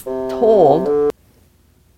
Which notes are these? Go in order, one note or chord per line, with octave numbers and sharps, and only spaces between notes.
C3
D3